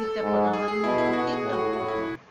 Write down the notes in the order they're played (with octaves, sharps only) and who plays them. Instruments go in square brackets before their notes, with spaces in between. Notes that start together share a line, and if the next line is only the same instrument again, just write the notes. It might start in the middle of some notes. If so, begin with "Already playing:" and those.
Already playing: [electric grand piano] A4
[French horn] G#2
[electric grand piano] G#4
G#4
[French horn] B2 [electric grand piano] E4
[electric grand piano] E4
[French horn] B2 [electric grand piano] F#4
[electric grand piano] G#4
[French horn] A2
[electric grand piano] F#4
[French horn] A2 [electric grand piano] F#4
[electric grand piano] E4